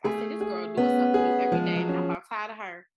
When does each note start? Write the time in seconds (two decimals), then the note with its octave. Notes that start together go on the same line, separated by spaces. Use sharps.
0.04 A3 G#4
0.41 G#4
0.77 B3 C#4
1.14 G#4
1.52 F3 G#3
1.76 F#3
1.89 C#4